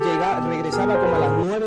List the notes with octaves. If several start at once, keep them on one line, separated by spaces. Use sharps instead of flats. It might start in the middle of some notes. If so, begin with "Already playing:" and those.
Already playing: G4 A4
B2
B2 G#4 A#4
C5
B4
A2 E3 G#4 A#4